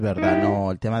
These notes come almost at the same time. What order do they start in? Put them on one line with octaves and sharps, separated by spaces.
D#4 E4 G4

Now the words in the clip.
verdad, no, el tema